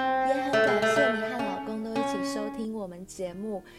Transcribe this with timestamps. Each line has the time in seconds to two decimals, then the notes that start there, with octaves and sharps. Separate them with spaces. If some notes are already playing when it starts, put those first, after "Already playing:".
Already playing: C4
0.53 A3
0.67 G#3
0.82 A3
0.96 A3
1.39 C#4
1.96 C#4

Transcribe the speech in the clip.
也很感谢你和老公都一起收听我们节目。